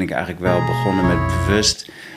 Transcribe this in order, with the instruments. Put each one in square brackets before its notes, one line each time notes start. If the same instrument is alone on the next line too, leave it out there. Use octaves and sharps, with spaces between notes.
[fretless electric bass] B2 G#3 [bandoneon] G#4 A#5
[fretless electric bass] B1 F2 [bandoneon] E4 C#5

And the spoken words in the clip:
ik eigenlijk wel begonnen met bewust